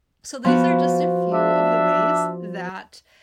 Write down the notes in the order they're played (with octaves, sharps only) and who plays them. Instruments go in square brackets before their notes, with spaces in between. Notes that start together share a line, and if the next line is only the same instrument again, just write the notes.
[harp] F3 B3 F#4
[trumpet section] D4 E5